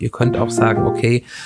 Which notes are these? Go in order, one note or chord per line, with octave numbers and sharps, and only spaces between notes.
A#2 F4
A#2
G#3 F4
G#3 G4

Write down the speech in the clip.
Ihr könnt auch sagen, okay,